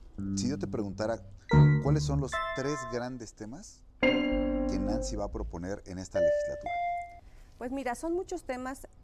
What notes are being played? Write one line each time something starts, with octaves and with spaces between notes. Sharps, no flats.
G2
D2 A#4 B6
D2
E5 C6 A6
B3 C4 D4 C7 F7
G1
A1
D5
F5